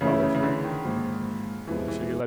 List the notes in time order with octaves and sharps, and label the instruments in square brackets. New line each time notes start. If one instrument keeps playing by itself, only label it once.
[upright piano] C#3 [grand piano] E3 A3 C#4 E4
[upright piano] C#3
C#3
D3
D#3
[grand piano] G#2 F3 A#3
[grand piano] E2 C3 F3 G#3 [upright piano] E3
[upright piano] E3